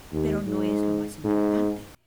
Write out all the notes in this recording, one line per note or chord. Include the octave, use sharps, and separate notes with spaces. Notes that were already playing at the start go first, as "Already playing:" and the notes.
D#2
G#2
G#2